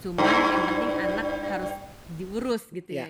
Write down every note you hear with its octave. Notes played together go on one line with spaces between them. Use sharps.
G2 E4